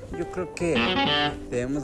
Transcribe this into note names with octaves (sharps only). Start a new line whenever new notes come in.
A#2
F#3
C#4
D3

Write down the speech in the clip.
yo creo que debemos